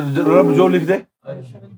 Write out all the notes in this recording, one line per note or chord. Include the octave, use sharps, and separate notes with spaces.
D4
G#4
C4
C#4